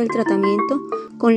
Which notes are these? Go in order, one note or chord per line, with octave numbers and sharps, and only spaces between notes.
F#4
E4
F#4
G4
A4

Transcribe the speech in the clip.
del tratamiento con